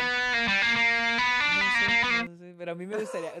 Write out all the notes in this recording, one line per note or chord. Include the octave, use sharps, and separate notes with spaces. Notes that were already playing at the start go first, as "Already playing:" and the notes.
Already playing: B3
A#3
G3
A#3
A#3
B3
D4
B3
A#3
A#3
B3
A#3